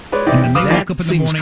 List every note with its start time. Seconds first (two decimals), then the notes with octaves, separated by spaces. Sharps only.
0.12 G#3 B4 C#5 D5
0.26 C3 E3 D#4 G4 D5 G5
0.42 G4
0.55 B4 F5 D6 D#6
0.69 E2 A#3 D#4 D5